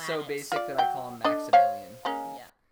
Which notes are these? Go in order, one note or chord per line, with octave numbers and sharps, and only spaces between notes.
F4 D5
F#3 G5
D4 A4 D#5
C5 C#5 F5
G#3 A#3 C#4